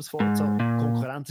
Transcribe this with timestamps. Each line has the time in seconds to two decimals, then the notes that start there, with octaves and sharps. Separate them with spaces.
0.20 G#2
0.60 A#2